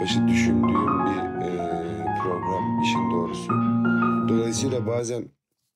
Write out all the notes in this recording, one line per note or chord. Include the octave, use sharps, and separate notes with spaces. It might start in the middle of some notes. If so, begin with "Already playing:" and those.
Already playing: F3 G#5
A#2
F2
F3
F#2 C6
C#6
C#3
D#6
F#2 G#5
F#2 F#5
F3 F#5
F3
F5
F3 F#5
G#2
F#5
G#2 G#5
G#2 C#6
C6
F3 A#5
A#2 A#5
D#3 A#5
D#3 C6
F3
F3
A#2 D#6
A#2
F3 F6
F3 D#6
A#2
A#2
G#2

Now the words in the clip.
başı düşündüğüm bir e, program işin doğrusu. Dolayısıyla bazen